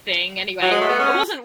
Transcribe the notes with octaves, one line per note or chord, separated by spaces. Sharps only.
F#3
G#3
A3
B3
C#4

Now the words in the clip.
thing. Anyway, I wasn't